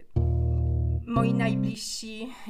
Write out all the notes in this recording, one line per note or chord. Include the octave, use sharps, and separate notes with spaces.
D#2 A#2
C3 G3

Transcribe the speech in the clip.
moi najbliżsi,